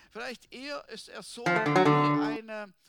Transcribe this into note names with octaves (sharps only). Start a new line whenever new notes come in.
F3
A3
D3
F#3
D3